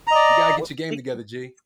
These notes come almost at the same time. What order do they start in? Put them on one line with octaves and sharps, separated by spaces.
A#5 D#5 D5